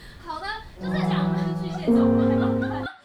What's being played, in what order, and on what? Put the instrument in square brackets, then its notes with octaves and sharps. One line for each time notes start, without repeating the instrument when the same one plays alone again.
[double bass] E3 F#3
[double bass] G#2 C4 [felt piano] A#3